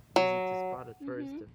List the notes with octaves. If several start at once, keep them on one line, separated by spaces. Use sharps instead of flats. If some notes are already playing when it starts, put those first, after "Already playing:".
F#3